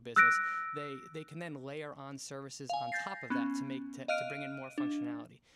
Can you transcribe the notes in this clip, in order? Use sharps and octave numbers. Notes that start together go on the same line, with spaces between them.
E6 F#6 A#6 D7
F5 G#5
G6 A6 A#6 C7
B3 C#4
D#5 F5 F6 F#6 D7 D#7
D4